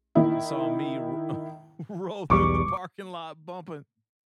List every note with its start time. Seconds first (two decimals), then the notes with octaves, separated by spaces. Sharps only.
0.15 D#3 E4
2.30 B1 E2 G3 C#6 D6